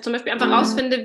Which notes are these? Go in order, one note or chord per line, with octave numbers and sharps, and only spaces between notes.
F#3 A3 C4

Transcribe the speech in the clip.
zum Beispiel einfach rausfinde,